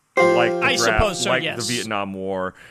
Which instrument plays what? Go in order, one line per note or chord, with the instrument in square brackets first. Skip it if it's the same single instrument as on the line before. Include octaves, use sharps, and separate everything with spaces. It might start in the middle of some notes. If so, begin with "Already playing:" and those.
[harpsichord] F3 F4 G4 [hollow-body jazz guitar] C5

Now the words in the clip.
Like the I draft, so, like yes. the Vietnam War.